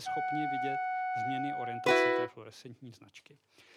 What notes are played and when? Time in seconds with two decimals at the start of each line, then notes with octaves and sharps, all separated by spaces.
0.06 F#5
1.86 E4 F#4 B4